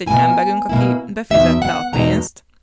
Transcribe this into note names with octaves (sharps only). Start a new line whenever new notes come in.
B2 A#3 E4 G#5
B2 A#3 E4
E2 B2 G#3 D#4 E5
F#5
E2 B2 G#3 D#4 A#5